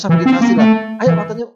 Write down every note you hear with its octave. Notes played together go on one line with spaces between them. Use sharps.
E3
C4
A#3
A3
E3